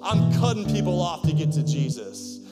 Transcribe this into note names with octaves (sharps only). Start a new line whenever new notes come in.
G#2 B2 E3 A#3
D2
A2 D3 D#3